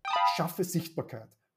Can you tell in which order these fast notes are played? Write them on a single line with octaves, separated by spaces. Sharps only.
G5 D#6 A5 B5 F5